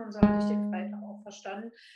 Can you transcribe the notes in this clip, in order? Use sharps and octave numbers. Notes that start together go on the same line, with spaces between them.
G#3